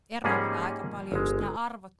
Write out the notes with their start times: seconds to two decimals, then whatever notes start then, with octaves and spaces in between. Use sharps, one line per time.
0.24 G#2 F3 G3 A#3 C#4 G#4
1.12 G1 G#3